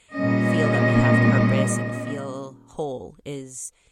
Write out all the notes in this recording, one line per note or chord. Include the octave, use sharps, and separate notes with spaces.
A#2 G3 B3 C#4 D#5